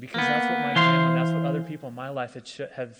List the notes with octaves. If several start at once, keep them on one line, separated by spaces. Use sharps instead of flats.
A#3 B3
E3 C5 F5 C6